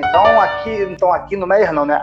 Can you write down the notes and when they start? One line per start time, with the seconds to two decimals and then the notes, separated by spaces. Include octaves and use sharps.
0.03 F#5
0.14 A#5
0.25 D5